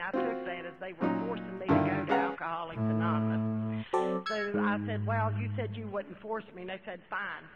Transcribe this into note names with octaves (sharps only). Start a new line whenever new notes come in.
C4 F4 F#4
A#2 F#3 C#4 D#4
G2 D3 D#3 E4 F4
C#4 G#4 B4 F5 F#5 A#5
A2
F#3 C4 A4 D5
E6 G#6 C#7
G#2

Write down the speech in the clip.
I took that as they were forcing me to go to Alcoholics Anonymous. So I said, well, you said you wouldn't force me. And they said, fine.